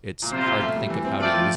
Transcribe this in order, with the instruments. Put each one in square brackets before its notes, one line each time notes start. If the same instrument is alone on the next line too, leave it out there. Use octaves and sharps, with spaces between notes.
[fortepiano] A#2
[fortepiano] C3 [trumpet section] G3 A#3 F4 C5
[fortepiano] A#2
A3
G3
E3
C4
[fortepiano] A3 [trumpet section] F4 A4 D5 G5
[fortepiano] F3